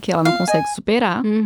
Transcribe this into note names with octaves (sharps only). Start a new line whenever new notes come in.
F4 F5
D#5 G#5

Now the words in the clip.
que ela não consegue superar, Uhum.